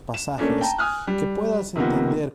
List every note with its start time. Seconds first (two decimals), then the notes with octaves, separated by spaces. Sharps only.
0.14 E7
0.38 A3 A#3 C#4 D4
0.61 G5 A5 A#5
0.78 G#5 D#6 F6 F#6
1.07 G3
1.75 C3 D#3 F3 A#3 B3